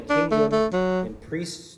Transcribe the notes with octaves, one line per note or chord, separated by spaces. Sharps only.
D4
A3
A3
F#3